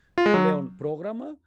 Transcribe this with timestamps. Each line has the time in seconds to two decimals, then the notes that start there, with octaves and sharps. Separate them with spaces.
0.18 F4
0.26 G#3
0.34 F#3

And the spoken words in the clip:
πλέον πρόγραμμα,